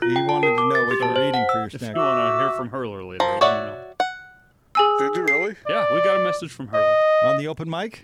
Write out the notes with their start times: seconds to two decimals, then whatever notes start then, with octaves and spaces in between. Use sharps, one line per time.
0.02 F4
0.16 G5
0.29 A5
0.43 A#4
0.58 D6
0.75 A6
0.91 G4
1.02 A5
1.16 C5
1.34 F#5
1.49 E6
1.94 F#4 E5 D6 E6
3.20 F3 A#5
3.41 F#4 C#5 D5 E5 F#5
4.00 F#5
4.75 G#4 G#5 E6
5.28 C7
5.67 D5
6.74 D#5